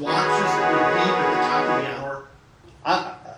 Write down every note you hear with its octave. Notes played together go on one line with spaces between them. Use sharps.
D#3 B3 F#4 G#4 B4 C#5